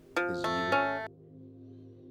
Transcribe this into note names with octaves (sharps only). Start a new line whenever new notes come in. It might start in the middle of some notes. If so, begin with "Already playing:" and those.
F3
A3
C#4